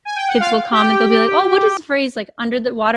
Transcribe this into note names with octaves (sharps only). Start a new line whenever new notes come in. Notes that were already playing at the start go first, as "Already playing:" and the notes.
G#5
G5
F#5
F4 F5
G4 G5